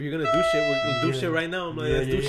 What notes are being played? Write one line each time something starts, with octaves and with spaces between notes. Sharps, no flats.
E5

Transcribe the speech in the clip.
you're gonna do shit, we're gonna do Yeah. shit right now." I'm like, Yeah, "Let's yeah, do yeah.